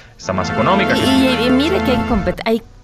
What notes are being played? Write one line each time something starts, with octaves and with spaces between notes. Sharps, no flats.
E2 A3 A4 F5